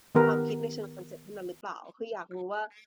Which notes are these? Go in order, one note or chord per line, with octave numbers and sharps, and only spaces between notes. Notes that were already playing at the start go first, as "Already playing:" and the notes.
D#3 B3 G4 A#4 B4